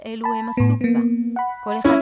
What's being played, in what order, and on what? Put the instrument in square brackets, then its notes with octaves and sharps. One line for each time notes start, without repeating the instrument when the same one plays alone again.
[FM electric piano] A5 B5
A2 B3
A#3 B3
F#5 B5
[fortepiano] C#4 E4